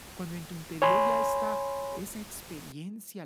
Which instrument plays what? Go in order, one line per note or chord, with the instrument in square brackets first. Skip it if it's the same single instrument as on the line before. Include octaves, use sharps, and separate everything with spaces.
[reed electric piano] C#5 G#5 B5 C6